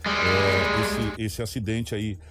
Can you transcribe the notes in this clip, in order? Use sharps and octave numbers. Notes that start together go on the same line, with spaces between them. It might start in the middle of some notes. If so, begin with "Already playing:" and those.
G3 G#3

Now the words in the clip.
É, esse, esse acidente aí.